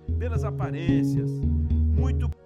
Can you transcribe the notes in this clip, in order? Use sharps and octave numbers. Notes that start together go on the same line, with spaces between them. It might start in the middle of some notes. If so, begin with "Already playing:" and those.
E2
C#3
C#3
C#3 C#4
C#3
D#2
D#2
C#3